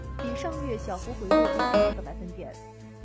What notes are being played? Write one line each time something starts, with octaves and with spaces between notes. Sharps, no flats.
C#4
D#4
C#4
B3
G#3